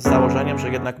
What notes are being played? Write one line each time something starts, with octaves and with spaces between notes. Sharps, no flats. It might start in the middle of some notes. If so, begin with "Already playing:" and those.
F#2 C#3 F#3 B3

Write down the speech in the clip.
z założeniem, że jednak